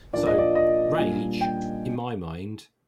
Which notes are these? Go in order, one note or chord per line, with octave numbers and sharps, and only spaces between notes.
A#2 F3 A#3 D4 D5
D#5
D5
D#5
A#2 G3 A#3 D4 G#5
G5